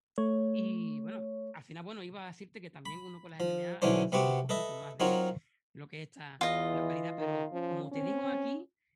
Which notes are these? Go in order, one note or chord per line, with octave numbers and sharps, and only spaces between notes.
A3 C#5
B5
F3
B1 D3 E3 C#4 D4 C5
C3 B3 C4 F#4 G4
A4 B4 D#5 E5
F#3 C4 D#4 F4 F#4 A#4
E2 E3 F4 D#5
D#3
F3 C#4
C4 C#4